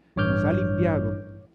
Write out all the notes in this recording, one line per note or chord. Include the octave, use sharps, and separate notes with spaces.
A1 G2 C#5 D6 F6 G6